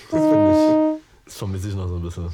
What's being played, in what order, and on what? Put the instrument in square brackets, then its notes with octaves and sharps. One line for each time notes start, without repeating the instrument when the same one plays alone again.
[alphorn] D#4